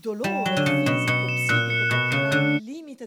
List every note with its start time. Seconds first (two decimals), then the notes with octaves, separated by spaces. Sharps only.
0.24 G3 E7
0.46 F#3 G7
0.57 D3
0.66 C#3 C#7
0.86 B2 E7
1.08 B2 C#7
1.29 E7
1.49 A#2 F#6
1.70 C#7
1.90 B2 F#6
2.11 C#3 C#7
2.31 D3 F#6